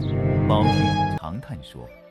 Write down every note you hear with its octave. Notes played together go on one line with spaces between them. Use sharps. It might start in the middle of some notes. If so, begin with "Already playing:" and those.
Already playing: G1 F2 C3 D#3
G#5